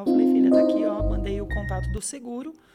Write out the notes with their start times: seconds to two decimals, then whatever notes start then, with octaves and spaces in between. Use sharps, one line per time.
0.06 C4 D#4 F4
0.51 D#4 E4 C5 D#5
1.00 G1
1.50 B1 A#6